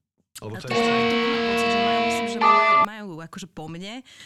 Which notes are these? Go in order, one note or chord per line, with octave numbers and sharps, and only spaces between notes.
A#3 E4 F#4 C#6
D4 G#4 E5 A5 D6 D#6